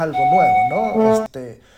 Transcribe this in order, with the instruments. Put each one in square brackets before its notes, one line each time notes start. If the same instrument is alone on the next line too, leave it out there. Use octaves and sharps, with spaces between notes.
[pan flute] F#5
[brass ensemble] A3